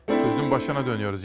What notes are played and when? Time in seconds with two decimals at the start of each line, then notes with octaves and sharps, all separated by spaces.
0.08 A3 C4 D4 E4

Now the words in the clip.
sözün başına dönüyoruz